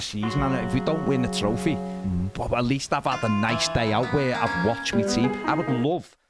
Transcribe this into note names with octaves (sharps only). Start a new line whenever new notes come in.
C#3 F#3 F#4 C6
F4
E3
A#2
B3
A#3
C#4
G3
B3
G#4
D#4
A#3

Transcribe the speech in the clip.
season, and if we don't win a trophy, but at least I've had a nice day out where I've watched my team. I would love